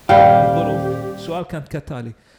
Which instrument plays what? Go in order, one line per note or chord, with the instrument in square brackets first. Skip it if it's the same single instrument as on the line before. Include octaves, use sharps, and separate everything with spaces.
[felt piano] D#1 [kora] G3 [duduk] G4 [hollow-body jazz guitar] F5 G5